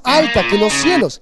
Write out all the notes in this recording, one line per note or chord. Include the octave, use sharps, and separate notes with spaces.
F2
A#3
A#2
D#4
C#3
C#3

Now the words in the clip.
alta que los cielos.